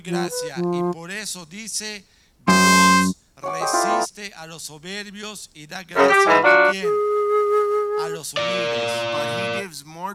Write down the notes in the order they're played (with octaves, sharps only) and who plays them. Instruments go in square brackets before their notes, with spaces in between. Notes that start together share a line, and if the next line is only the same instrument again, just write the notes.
[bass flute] F3
B4
F3
[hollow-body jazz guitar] F#2 [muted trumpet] C5 [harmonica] C6
[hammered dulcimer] C#5 F#5 D6
G4 A4 C5 D#5
E4 F4 E5 G5
B3 G4 D5 A#5
[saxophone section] F#2 C#3
G4
G#2 E3
F#3 D4 F4 F#4
[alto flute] G#4
[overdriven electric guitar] A#4 D5